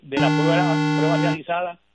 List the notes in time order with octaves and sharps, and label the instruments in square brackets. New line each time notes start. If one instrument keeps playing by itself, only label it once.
[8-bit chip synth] D#3 D4